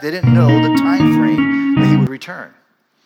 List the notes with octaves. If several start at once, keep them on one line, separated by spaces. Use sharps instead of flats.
B2 A#3
D#4
C#4
D#3 A#3 D#4
C#4
C#3 G3 B3 D#4